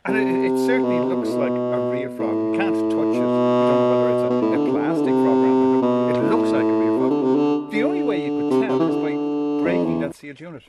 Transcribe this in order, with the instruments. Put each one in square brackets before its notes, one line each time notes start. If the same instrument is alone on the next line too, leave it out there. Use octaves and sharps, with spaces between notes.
[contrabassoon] C3
B2
C3
B2
A2
B2
A2
B2
B2
A2
D3
C3
D3
E3
D3
C3
B2
A2
C3
D3
C3
D3
D3
C3
C3
E3
D3
F2
E2